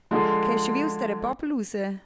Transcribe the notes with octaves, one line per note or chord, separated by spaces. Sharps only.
D3 F3 G#3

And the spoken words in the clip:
gehst du wie aus dieser Bubble raus.